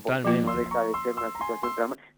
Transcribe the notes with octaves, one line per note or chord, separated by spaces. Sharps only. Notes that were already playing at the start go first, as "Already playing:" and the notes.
F3 A#3 F4
C6 E6
A#5 C#6
C6 E6
C6 E6
A#5
G#5 C6
C6 E6